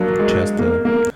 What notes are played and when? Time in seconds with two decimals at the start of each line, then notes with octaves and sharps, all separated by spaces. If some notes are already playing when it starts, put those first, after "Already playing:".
Already playing: F#3 A#3 D4
0.19 G#3
0.59 A#3
0.85 A#3